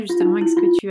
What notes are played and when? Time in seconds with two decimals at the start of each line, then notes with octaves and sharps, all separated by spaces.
0.09 F4
0.21 D#4
0.41 E4
0.57 F4